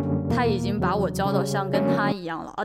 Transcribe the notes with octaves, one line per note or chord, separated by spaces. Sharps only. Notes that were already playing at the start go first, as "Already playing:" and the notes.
Already playing: F#2 D3 G3 A#3 C#4
E2 B2 A#3
E2 C#3 F#3
C#3 G3 C#4
D3 F#3 A#3 C#4